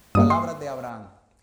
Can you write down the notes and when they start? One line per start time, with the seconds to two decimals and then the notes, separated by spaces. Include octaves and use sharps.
0.15 G2 G3 A#3 D#6
0.30 C6